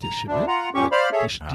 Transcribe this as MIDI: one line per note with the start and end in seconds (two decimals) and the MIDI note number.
0.03 0.23 82
0.28 0.45 38
0.28 0.45 62
0.48 0.69 65
0.48 0.69 78
0.48 0.69 82
0.75 0.86 43
0.75 0.86 46
0.75 0.86 61
0.75 0.86 67
0.75 0.86 85
0.92 1.09 72
0.92 1.09 74
0.92 1.09 77
0.92 1.09 83
0.92 1.09 89
1.12 1.25 68
1.12 1.25 69
1.12 1.25 73
1.12 1.25 76